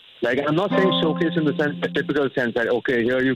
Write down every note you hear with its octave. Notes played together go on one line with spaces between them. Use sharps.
F3 C4 C5 D5 D#5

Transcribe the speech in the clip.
Like I'm not saying showcase in the sense, the typical sense that okay, here you